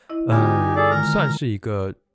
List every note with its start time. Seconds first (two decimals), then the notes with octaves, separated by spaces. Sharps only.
0.10 E4 D#5
0.30 D3 B3 D#4 F4 G4 G#5
0.76 G#4 A4 D5
0.91 D3 D#3 G#3 A#4 A#5